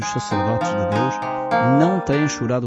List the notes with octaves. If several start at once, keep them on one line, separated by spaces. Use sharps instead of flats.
G#3
C4 D#4
F3
G#3 D#4
C3
F3 A#3
G3
D4 G4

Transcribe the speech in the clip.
os sacerdotes de Deus não têm chorado